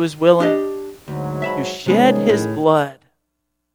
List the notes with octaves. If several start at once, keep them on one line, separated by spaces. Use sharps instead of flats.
D4 G4 D#5
D2 G#2 F#3
E5 A5 B5
C3 D#3 G#3 B3 C#4 G#4
A2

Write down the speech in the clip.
was willing to shed his blood